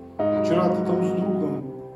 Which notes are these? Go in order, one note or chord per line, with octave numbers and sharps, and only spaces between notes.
G#2 D#4
F#3
G#2
F#3
F#3